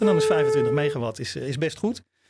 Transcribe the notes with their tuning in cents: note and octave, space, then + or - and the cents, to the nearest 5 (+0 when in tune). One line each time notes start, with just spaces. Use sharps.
A4 -20